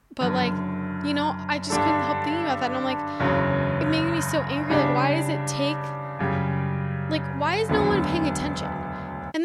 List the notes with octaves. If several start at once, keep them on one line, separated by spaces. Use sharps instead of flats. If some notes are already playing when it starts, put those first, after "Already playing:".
F#1 F#2 D3
G2 D3 G3 D4 A4
F#1 E2 C#3 F#3 C#4
C#3 G3 D4
F#2 C#3 G3
E1 D2 D3 F#3 B3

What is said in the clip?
but like, you know, I just couldn't help thinking about that and I'm like it made me so angry like why does it take like why is no one paying attention? And